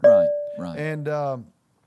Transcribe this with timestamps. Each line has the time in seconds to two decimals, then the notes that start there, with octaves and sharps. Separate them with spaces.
0.04 D5